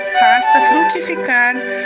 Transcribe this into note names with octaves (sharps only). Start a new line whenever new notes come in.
F#5
A5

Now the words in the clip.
faça frutificar